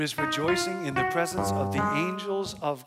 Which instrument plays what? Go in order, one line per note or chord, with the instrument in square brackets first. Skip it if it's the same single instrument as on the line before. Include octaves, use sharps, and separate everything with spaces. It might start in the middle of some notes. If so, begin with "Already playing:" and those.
[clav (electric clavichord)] D#4
F4
F#4
G2
G#3